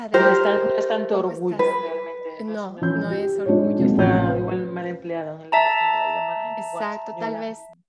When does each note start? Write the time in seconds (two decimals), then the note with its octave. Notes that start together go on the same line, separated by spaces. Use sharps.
0.14 G4 A#4 C5
1.59 B4
2.81 E3 C#4 G6
3.11 G4
3.46 G#3 D4 D#4 F4 C#5
3.78 C3 F#3 G#3 A#3
3.98 A1 A2 C#5 G6
4.28 B4
5.52 E5 A5 A#5